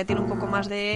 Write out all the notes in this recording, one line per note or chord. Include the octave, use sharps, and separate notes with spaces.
C2 A#2 F#3 A3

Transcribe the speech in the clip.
ya tiene un poco más de...